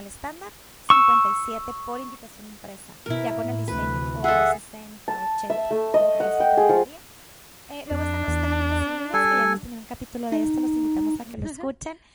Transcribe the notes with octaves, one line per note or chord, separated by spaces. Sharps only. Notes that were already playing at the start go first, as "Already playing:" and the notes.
C#6 E6
B2 E4 A#4
A2
D2 C3 E3 B4
G#4 A4 E5 F#5
A5
E5
A3
D#5
F#5
G5
G#4
F3
F2 D4
E2
G3 A4 G#5
D#4